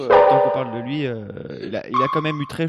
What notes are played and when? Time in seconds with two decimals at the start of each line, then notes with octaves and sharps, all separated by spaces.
0.10 G#4 B4 C5 D5 G5 A#5
1.94 C6 C#6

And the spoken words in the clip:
euh, tant qu'on parle de lui, euh, il, a, il a quand même eu très